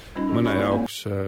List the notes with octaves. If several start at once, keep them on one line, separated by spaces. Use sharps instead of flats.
G3 C#4 D#4 F4 D#5 B5
C#4 F#4 A4
D#4 C#5 D5 G#5 B5 C#6
G#3 A#3 E4 A4 C#5
A#3 C4 B4 F5 G#5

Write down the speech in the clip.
mõne jaoks